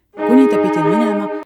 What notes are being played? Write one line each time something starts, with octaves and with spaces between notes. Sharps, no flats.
D#4 G#4